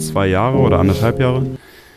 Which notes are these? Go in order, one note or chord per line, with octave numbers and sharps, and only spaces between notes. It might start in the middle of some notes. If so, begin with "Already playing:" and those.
Already playing: D#3 G3 A#3
F2 C#3 G#3 C#4
C3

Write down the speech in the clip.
zwei Jahre oder anderthalb Jahre.